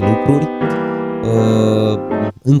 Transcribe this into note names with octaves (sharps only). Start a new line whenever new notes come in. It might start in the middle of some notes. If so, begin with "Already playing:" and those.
Already playing: B3 D#4 G4 C5
E3 G3 A#3
D#3 G3 C4 F4
F#3 A3 C4 D#4 G#4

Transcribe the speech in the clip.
lucruri. Uh, În